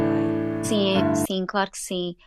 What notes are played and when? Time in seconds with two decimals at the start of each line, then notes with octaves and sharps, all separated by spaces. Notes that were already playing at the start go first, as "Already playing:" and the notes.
Already playing: A2 E3 A3 D4
0.95 G2 D3 A3 E4